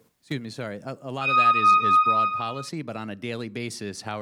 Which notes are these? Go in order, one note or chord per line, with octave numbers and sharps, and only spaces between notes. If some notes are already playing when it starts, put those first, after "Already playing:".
D#6